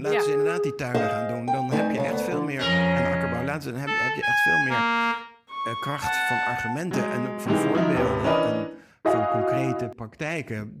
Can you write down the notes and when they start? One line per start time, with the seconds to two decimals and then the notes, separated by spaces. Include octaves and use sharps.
0.03 G#4
0.95 G#4 C5 D#5 F5
1.48 G5
1.71 G2 A3 C4 D#4 G#5
1.95 G#2 C#3 G#3
2.08 D2 B3
2.32 D3
2.59 F2 F3 G#3 C#4 A#4
3.87 A4
4.22 G#5
4.70 A#3
5.50 C#6
6.02 F#5 A5
6.91 F#3 G#3
7.47 G#2 C3 D#3 E3 G#3
7.75 F3 F#3 D#4 E4
7.94 D#1 C3 B3 C#4
8.24 E3 C#4 D4 A#4 B4 D#5
9.05 E4 F#4 D#5 F5 G#5